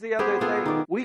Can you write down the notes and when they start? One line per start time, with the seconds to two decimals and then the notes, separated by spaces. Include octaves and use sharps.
0.19 B3 C4 G4 G#4
0.41 B3 F4 G#4 A4
0.66 D#3 D5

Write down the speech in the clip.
the other thing we